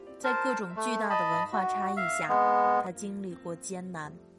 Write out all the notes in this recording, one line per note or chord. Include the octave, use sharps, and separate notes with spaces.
A#4 C5 A5
A3
D#5 A5 B5
F#4
E5 F5
G#3 B3